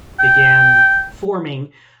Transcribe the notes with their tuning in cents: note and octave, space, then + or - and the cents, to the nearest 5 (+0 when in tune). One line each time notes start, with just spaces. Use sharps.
G5 -10